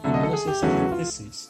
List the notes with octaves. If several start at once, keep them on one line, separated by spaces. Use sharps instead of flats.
D3 F#3 A3 E5
D#5
A4
G#4
G4
E2 C#3 F#3 A3 C#4 F#4
F4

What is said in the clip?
em 1966.